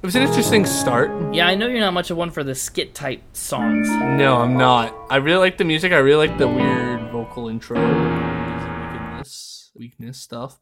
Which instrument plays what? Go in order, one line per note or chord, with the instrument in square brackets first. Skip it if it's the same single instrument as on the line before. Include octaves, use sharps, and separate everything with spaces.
[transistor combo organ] B2 E3 G#3 G#4 A#4
G#2 D3 F3 D#4
C#3 C#4 G#5
G#3
[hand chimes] A3 D4 D5 F6 A6
C#7 D7
E4 A#5 F6
A#4 D#5 E5 F#5
A4 F5 G5 B5 C#6
[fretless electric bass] A#1 [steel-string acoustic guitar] E3 G3
[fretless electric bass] G2 [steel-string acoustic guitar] D4 A4
[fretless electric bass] A2 E3 A3 [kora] B3
[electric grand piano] E2 A#2 D#3 A#3 C#4